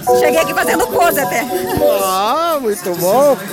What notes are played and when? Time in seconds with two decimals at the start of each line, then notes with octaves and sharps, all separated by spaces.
0.07 F#4 B4 F#5 B5
0.34 C#5 E5 B5 D6
0.64 B4 E5 A5
0.91 G4 C#5 E5 B5
1.20 C#5 F#5 B5
1.49 F#4 C#5 F#5
1.77 G4 B4 D5